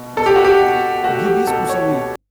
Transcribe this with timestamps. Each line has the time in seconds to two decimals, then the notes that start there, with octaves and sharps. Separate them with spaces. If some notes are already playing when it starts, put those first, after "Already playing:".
Already playing: B2
0.17 B2 A4
0.26 G4
0.35 F#4
0.45 G4
0.60 B2
1.04 A3 F#4
1.26 G4
1.47 B2 A4
1.69 C#5
1.91 B2